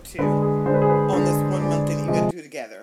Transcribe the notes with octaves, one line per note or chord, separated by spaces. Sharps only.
D3 G#3 B4
G#4
D3 G#3 C5
B4
G#4
B4
D3 G#3
D3 G#3 D5
C3 F3 G#3 D#5